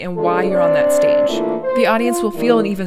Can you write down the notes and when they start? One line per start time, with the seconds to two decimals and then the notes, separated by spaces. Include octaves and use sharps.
0.17 C#3 G#3 D4 F4 A4
0.50 C4 D4 C#5 D5
1.29 E3 A3 A#3 D4 E4 F4
1.63 C5
1.99 F4
2.34 D#3 E3 G3 A#3 E4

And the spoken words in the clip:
and why you're on that stage. The audience will feel an even